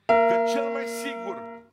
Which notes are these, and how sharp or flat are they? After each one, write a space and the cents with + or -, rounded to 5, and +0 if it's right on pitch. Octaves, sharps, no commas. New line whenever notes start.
A#3 +0 A#4 +0 E5 +45